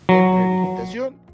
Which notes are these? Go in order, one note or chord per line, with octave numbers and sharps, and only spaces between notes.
F#3